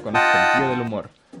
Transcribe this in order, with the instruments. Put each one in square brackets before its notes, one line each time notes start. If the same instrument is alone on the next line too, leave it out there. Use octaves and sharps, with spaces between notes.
[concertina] F4 D#5 F#5 G5 A5 D#6